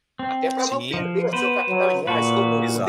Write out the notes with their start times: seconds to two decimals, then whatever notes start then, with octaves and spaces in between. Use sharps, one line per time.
0.19 C4
0.94 F3
1.33 B3 B4 C5
1.68 F#3
2.07 A#2 F#4 B4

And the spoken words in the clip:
Até para não perder o seu capital em reais, como Exato.